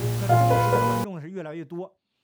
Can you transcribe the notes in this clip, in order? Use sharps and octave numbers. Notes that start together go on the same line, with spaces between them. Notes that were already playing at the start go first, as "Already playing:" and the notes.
Already playing: A#1
A#2 F4
B4
A#3 B4